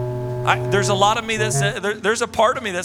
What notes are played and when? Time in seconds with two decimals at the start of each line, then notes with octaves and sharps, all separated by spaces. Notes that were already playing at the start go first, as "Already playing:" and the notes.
Already playing: B2
1.36 B2
1.52 C#3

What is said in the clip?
I, there's a lot of me that says, there, there's a part of me that